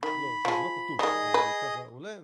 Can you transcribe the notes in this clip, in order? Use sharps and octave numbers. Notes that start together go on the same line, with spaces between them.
D#3 B5
F3 G#3
D#3 G3 G#4 D#5 D#6
B4